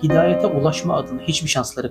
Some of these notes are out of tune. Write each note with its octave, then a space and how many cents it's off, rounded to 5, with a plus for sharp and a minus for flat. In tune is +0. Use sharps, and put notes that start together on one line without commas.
F3 +25 C4 +0 D#5 -35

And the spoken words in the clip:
hidayete ulaşma adına hiçbir şansları